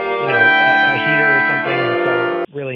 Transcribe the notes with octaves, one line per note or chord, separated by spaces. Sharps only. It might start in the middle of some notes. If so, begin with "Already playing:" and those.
Already playing: A#2 G3 A#3
D3 A3 E4 E5 G5
E5 G5
G2 F3 A3 D5 F5
A#4 D5